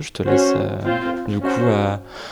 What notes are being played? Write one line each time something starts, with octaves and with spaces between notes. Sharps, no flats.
C#4 F#4 C5
C4 F4 C5
C#4 F#4 C5